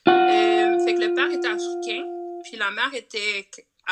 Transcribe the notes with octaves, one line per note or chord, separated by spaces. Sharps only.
F4 F#5